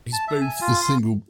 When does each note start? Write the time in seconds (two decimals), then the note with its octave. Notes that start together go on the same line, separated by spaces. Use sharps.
0.13 A5
0.28 E5
0.41 G#5
0.61 F4
0.81 C6